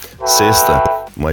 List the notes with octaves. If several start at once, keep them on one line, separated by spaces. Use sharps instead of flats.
F#4 A4 B4 E5 G5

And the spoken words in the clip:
sexta uma